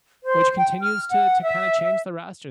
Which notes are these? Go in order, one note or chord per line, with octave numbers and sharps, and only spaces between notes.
C5
G5
F6
F#5
E5
E5